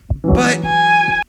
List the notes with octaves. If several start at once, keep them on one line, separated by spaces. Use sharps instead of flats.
E3 F#3
G#5